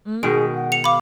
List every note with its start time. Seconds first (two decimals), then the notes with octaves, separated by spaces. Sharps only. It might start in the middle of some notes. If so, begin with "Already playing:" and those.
0.23 B2 D#3 G#3 G#4 D7
0.54 F#5
0.72 C#7 F7
0.84 F5 B5 D6